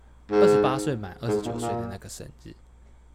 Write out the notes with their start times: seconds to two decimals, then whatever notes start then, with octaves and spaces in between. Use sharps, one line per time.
0.31 G#2
1.28 G#2
1.45 A#2
1.61 A#2